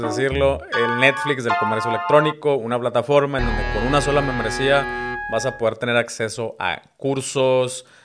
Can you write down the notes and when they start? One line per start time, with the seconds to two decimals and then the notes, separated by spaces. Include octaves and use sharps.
0.03 D4 D#4 F#4
0.32 D#2
0.72 A5 C#6 D6 F#6 G#6
1.49 F5 A5 C6 D#6 F6
3.39 D#1 F#4 B4 G#5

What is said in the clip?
decirlo, el Netflix del comercio electrónico, una plataforma en donde con una sola membresía vas a poder tener acceso a cursos,